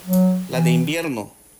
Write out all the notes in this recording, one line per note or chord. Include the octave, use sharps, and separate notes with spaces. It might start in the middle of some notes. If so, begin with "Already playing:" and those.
F#3
E3